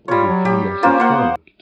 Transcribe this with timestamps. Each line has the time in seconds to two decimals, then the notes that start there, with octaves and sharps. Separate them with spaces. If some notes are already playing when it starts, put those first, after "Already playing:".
0.08 G3 F4 C#5
0.27 F#3
0.45 G4
0.83 A#3 C#4 F4 C5
1.00 A#3 C5 F#5
1.16 B3